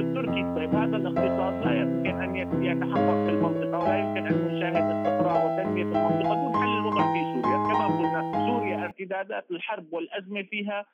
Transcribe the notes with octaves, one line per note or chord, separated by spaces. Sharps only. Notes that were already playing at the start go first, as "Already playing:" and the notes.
Already playing: C3 E3
F2
C3 E3
F2 C5 E5
C3 E3
F2
C3 E3
G#2 C#5 F5
C#5
E3
C#5
G#5
G#2 E5 G5
E3
G#2 E5 G5
C#5 F5
E3
G#5
E5 G5
G#2
E5 G5
E3
F5 G#5
G#2 G#5 C6
C6
E3 G5 A#5
G#2 G#5 C6
C6
G5 A#5
E3
G5 A#5
G#2 F5 G#5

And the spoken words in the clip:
التركي، طيب هذا الاقتصاد لا يمكن أن يتحقق في المنطقة ولا يمكن أن نشاهد استقرار وتنمية في المنطقة دون حل الوضع في سوريا، كما قلنا سوريا ارتدادات الحرب والأزمة فيها